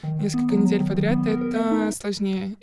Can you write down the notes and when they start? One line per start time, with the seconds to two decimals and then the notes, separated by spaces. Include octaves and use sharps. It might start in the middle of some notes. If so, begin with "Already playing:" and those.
0.03 D#3
0.19 D#3
0.34 B3
0.50 F#3
0.65 F#3
0.79 D#3
0.95 D#3
1.10 B3
1.26 A#4
1.41 A#4
1.56 E5
1.71 D#4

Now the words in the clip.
несколько недель подряд, это сложнее.